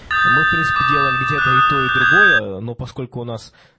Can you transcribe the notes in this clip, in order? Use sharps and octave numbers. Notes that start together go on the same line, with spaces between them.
D#6 G6 A6
D6 G6
D#6 F#6
G6
D#6 G6 G#6
G6